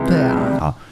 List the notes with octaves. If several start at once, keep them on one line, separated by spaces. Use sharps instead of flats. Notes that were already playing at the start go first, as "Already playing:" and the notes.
Already playing: C#2 C3 E3 G#3
C3 G3